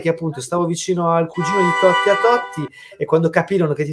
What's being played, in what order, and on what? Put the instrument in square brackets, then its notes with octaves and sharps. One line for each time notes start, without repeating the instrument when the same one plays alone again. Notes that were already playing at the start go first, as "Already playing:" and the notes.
[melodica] G4 B4 D6 [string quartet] B5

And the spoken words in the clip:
che appunto stavo vicino al cugino di Totti a Totti e quando capirono che ti